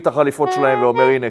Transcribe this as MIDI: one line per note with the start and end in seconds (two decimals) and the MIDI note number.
0.45 0.60 66
0.65 0.84 68
0.95 1.07 70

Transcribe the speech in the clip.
את החליפות שלהם ואומר, הנה,